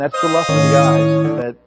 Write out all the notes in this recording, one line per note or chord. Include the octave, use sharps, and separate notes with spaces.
C5 D#5 F5 D#6
A2 D#3 C#4 C#5
D3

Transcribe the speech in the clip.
that's the lust of the eyes that,